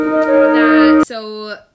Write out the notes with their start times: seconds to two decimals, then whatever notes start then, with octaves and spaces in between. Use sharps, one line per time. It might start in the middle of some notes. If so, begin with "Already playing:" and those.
Already playing: D#4 A#4
0.11 D#5
0.28 C#5